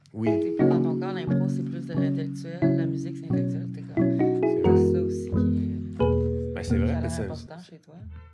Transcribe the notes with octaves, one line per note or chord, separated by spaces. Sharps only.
E4 G#4
C#3 F#3 A#3 C#4 D#4 F#4
C#3 F#3 A#3 C#4
C#3 F#3 C#4
C#3 F#3 C#4 E4
B2 F#3 C#4
B2 F#3 C#4 E4
D#4 F#4
E4 G#4
F#2 E3 G#3 B3 F#4 A#4
F#2 E3 G#3 B3
E2 B2 A#3 G#4 B4
E2 B2 A#3